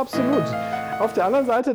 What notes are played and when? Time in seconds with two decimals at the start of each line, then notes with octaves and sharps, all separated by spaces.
0.13 A2 E3 A3 D#5
0.33 D#5
0.53 F5
0.73 F#5
0.92 F#5